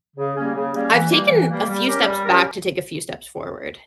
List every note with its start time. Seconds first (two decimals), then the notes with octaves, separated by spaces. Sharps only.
0.16 C#3
0.36 G3 A#3 C#4
0.54 C#3
0.74 G3 A#3 C#4
0.92 E3
1.11 G3 A#3
1.30 E3
1.49 G3 A#3
1.68 G3
1.87 C#4 G4 A#4
2.06 G3
2.24 C#4 G4 A#4